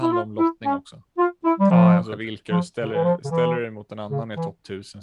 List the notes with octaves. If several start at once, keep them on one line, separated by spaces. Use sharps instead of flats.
E4
F4
E4
C#4
F4
E4
G3
F3
F3
C#3
E3
F3
C#3
E3
C#3
E3